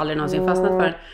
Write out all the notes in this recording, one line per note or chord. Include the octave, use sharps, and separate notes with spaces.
F#3